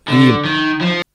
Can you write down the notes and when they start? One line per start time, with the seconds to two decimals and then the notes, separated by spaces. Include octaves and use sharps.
0.08 D3
0.45 D#3
0.81 F3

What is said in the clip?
И